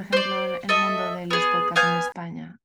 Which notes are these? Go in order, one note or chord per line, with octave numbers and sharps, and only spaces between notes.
C5 D5
A4 D#5 E5
B3 G#4
B3 F5 G#5 G6